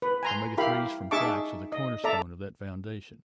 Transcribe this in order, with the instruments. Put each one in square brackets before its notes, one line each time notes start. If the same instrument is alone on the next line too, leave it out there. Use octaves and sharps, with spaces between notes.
[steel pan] B4
G#5 A#5 C6
E4 G4 A#4 F5 B5
D#4 G#4 E5 A5 C#6 D6
D#5
A4 D5 E5 A#5